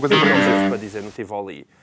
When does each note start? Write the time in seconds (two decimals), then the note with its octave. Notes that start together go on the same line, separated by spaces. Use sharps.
0.13 D#3
0.23 G2
0.34 G2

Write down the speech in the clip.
coisa para que dizer. para dizer no Tivoli